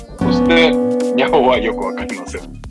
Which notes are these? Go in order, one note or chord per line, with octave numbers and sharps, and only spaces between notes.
B3 C#4 D4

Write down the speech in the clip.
そして、にゃおはよくわかりません。